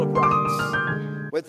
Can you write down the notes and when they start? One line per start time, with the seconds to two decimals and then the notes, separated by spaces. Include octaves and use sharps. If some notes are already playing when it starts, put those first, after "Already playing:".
Already playing: D3 G3 A#3
0.15 C6
0.23 D6
0.31 D#6
0.45 D#6
0.59 F6
0.73 G6
0.87 D3 G#3 G#6